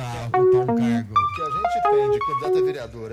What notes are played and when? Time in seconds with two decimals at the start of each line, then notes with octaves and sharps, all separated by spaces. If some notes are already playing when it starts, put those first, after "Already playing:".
0.34 F#4
0.68 A#3
1.16 D6
1.36 D#6
1.65 F5
1.85 G#4
2.21 C#6
2.44 F#4